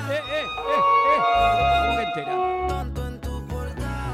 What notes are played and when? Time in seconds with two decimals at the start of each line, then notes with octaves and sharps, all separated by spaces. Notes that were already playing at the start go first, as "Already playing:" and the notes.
0.21 D#6
0.60 A#4 C#5
1.21 F5 D#6
2.26 F#4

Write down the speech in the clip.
¡Eh, eh, eh, eh! ¿Cómo que entera?